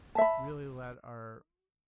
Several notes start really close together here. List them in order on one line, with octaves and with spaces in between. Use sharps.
A5 E5 B5